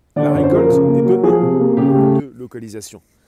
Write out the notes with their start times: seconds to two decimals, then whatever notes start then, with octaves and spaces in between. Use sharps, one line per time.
0.16 D3 D5
0.30 F#2 C#5
0.43 C5
0.52 F3 A#4
0.70 C#3
0.88 A#3
1.06 F#3
1.23 F3 G#4
1.41 C3
1.59 A#3
1.77 C#3 G4
1.95 A3